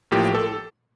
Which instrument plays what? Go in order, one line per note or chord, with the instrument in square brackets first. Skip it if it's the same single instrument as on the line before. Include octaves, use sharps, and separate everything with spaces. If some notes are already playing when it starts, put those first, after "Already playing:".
[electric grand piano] A1 A2 F3 A#3 G4
A4